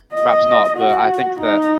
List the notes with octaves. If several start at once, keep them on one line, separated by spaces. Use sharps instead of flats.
D#5
F#4
D#4